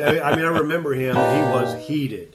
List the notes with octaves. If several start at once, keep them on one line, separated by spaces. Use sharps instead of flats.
A#2 D#4 G4 B4 C#5 F5 A5